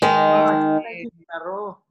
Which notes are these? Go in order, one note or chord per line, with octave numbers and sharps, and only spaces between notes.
D#3 G#3